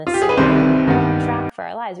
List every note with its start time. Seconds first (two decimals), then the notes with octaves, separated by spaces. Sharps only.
0.07 F4
0.14 G4
0.22 G#4
0.29 B4
0.37 C2 C3 D#3 G3 C5
0.86 G2 D#3 G3 B3